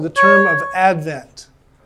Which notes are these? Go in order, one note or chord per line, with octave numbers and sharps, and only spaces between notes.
C#5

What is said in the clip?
The term of Advent